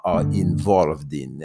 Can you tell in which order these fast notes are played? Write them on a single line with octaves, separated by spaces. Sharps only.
A3 D3 G2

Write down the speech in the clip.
are involved in.